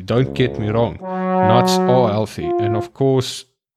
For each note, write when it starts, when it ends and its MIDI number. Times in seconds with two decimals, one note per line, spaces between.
0.13 0.82 37
1.01 2.18 54
2.41 2.81 65